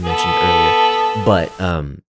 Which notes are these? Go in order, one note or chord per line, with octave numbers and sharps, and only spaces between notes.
B3 A4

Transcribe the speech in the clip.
mentioned earlier, but um,